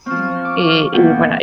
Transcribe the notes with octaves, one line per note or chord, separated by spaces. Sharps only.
F3 C4 C#6 F6
D6
E2 A#2 F#5 G5